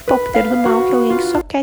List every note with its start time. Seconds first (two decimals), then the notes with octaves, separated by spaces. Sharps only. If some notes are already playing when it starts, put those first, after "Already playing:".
0.08 B4
0.34 F5
0.65 F#4
1.10 F4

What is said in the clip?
o palpiteiro do mal, que é alguém que só quer